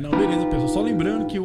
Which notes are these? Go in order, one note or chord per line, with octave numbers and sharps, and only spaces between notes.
D4 D#4 F4 G4 B4 B5